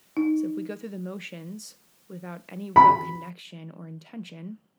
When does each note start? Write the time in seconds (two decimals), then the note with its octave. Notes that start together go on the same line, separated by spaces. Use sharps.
0.17 D#4
2.76 B5